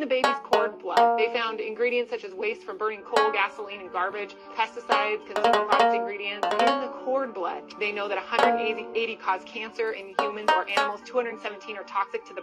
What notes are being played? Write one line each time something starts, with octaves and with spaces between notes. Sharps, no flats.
C#4
G#3
A#3
C#4
C#4
G#3
A#3
G#3
C#4
A#3
F3
G#3
A#3
C#4
C#4
A#3
C#4
D#4
C#4